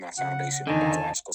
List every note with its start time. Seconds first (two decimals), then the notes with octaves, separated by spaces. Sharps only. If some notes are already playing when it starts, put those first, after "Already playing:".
0.18 C#3 F#5
0.67 E2 D3 D#3 D#4 G#5 A5